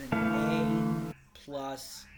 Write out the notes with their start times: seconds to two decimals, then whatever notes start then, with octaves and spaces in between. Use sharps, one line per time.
0.12 D3 E3 A3 F5